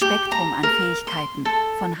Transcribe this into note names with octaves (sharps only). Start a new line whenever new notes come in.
G4
A#5
A#4
C6
A4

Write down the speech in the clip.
Spektrum an Fähigkeiten, von